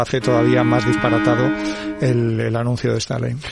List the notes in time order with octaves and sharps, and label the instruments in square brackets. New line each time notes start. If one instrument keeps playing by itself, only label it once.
[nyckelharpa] G#3 [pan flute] D#4